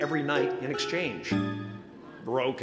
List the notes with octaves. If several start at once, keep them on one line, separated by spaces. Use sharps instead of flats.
F#5 A#6
F#4 A#4 F5
G#4 E6 F#6
A2 G3 D4 D#6 G#6 A6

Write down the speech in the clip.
every night in exchange. Broke